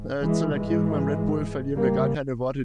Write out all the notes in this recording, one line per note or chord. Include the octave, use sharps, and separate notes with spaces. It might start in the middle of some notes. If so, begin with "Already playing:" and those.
Already playing: G#2
E3 G#3
G#2 E3 G#3
E2 C#3 G3 A#3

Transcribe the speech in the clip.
Äh, zur Lackierung beim Red Bull verlieren wir gar keine Worte.